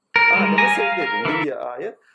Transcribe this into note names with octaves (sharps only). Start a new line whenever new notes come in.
A#4
G3 G#3
G#5 A#5
F5
A#4
E3 E4 A4 E5